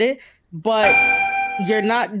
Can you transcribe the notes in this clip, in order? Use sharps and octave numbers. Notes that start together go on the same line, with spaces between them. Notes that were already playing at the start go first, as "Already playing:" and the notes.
G5 D7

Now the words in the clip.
it, but you're not